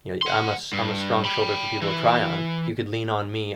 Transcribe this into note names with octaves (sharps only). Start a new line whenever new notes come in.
F#5 C6
G2
G5 B5
E3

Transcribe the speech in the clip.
You know, I'm a I'm a strong shoulder for people to cry on. You could lean on me.